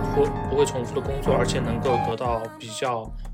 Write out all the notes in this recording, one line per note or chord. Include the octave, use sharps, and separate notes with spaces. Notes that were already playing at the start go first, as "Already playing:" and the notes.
Already playing: A1 G2 D#3 G#3 B3 A5
G#5
A5
A#5
A1 G2 D#3 G3
G5
G#5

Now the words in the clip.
或不会重复的工作，而且能够得到比较。